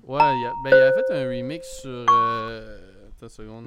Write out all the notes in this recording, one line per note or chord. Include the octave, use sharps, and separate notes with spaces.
A#5
C5
C#6